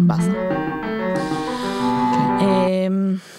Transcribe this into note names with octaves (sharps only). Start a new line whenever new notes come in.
A3
F#3
D#3
D#3
A3
F#3
D#3
D#3
B3
G3
B2
B2
B3
G3
B2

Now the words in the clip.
באסה. כן. אמ,